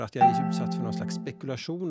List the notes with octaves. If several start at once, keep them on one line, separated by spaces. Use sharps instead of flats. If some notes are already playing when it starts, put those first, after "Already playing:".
F3 A3 G4 G5